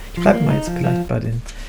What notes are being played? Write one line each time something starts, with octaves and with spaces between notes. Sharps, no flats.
F3
A#3
D#4
F3
F3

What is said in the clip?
Ich bleibe mal jetzt vielleicht bei den